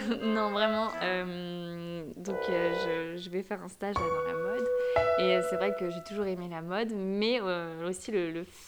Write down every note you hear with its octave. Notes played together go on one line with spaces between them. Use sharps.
G#4 A4 C5
E5
F3 B3 E4
C2 B4
B4 C#6
E5